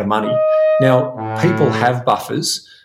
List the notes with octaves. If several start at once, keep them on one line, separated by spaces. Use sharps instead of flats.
D#5
A2